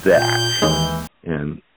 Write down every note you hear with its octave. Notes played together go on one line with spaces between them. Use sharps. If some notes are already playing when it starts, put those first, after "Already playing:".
A#2 G6
D#2 E3 G#3